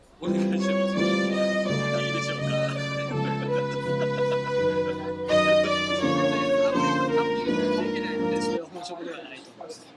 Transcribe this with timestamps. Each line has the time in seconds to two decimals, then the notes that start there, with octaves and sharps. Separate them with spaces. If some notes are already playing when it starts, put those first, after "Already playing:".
0.25 E3 G3 C4 F4
0.60 C#5
0.97 E3 G3 C4 F4 D5
1.32 D#5
1.68 C#3 F#3 A3 D5
2.41 C#3 F#3 A3 D#5
2.77 D5
3.13 C#3 F3 G#3 B3 A4
3.50 B4
3.85 C#3 F3 G#3 B3
4.58 F#2 D#3 F#3
5.30 F#2 D#3 F#3 D#5
5.66 D5
6.02 D3 F3 A#3 C#4 C#5
6.74 D3 F3 A#3 C#4 C5
7.11 A#4
7.47 G#2 F3 A#3 D4 B4
7.83 A#4
8.19 G#2 F3 A#3 D4